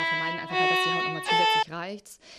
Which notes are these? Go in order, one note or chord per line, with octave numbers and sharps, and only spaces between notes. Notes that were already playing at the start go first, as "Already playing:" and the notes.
Already playing: E4
F#4
A4